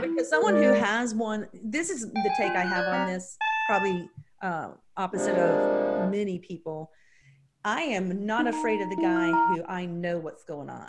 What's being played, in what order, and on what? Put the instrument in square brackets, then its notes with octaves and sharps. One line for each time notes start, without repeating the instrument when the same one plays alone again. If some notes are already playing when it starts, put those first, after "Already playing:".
[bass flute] E4
A#4
[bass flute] G#3 [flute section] A#4 D5
[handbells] G5
G#5
F4
F#6 G6
D5 G6 G#6
C4 A#5 B6
[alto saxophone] A5
[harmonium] C3 F3 G3 G#3 A#3 D4
[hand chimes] D#4
A#5
E4
F6
A#5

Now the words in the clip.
Because someone who has one, this is the take I have on this, probably uh, opposite of many people. I am not afraid of the guy who I know what's going on.